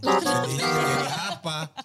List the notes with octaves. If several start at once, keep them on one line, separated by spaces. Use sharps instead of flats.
F#3 G3 C4 G4 G#4 A#5
F3 B3 C#5
D#3
D#3 B3 G4 F5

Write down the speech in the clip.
Loh? Gedenya mau jadi apa?